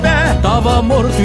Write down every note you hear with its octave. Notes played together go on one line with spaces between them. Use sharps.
G#5
D2
C#3
D#2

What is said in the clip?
pé. Tava morto